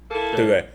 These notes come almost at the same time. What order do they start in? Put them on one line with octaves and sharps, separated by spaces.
A#3 A4 E4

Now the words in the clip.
对，对不对？